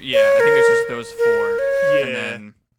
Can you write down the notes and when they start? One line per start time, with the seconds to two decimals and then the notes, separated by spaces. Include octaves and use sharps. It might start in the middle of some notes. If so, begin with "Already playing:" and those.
0.13 C#5
0.40 A#4
1.19 A#4
1.59 C#5